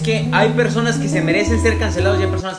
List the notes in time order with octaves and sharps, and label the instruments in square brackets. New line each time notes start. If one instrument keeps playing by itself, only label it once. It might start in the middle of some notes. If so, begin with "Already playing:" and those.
Already playing: [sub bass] D#3
[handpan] A#3
B3
A#3
B3
C#4
D#4
E4
[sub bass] E2
[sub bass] F#2 [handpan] F#4
[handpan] E4